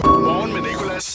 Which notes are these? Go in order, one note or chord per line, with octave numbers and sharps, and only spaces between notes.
D#2 C#3 E3 G3 C#6